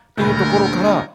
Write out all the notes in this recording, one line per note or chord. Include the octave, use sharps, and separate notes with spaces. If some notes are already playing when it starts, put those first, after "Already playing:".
D2 G2 A#2 A3 A#4 B5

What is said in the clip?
っていうところか